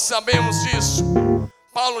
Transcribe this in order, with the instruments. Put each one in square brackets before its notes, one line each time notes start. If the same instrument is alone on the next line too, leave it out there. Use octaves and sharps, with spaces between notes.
[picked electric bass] G#2 D#3 E3 [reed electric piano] A#5 G#6
[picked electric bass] D2 G#2 C#3
[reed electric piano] F3 F4
[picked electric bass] D2 G#2 [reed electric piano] A#3 F4 G4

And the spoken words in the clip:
sabemos disso. Paulo